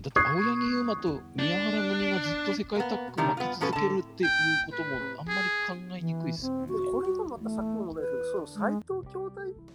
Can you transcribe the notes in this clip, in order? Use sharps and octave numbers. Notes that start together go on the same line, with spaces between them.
C#6 D#6 F#6 G#6 C7
D4
A#3 B3
C3 D#3 G3 D4
B3 F4
B2 F3 C#4 A4 B4
D3 A5
G5
B4
G#4
E3
C4
F#4
A3
B4
G#3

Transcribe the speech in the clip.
だって青柳優馬と宮原組がずっと世界タッグ巻き続けるっていうこともあんまり考えにくいですよね。でこれがまたさっきも問題ですけど、その斎藤兄弟